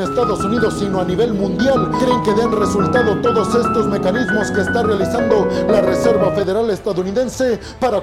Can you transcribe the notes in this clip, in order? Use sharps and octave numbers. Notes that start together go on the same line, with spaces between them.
C#3 E6
E3 D#6
D#2 E6
D#2 F#6
C#3
E3
D#3
G#3
B3
D#2 F#6
D#3 D#6
G#3 B5
D#3 B5
G#3 B5
B3 C#6
F#2 D#6
D#3 E6
G#3 G#6
C#3
F#3 E6
C#6
A3 D#6
C#2 E6
C#3
F#3
E3 G#6
B3 F#6
G#6
F#2 F#6
F#2 F#6
E3 D#6
B3 E5
C#3 C#5
B4
F#3
B4
E2 C#5
E2 D#5
C#3 C#5
F#3 C#5
D#3 D#5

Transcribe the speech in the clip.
Estados Unidos, sino a nivel mundial. ¿Creen que den resultado todos estos mecanismos que está realizando la Reserva Federal estadounidense para